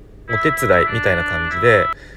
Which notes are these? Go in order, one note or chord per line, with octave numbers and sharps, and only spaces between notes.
E4
E4
E4
D4
E4